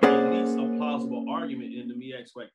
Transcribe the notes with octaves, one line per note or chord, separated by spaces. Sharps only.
A#3 C#4 G#4 C5 D5 F#5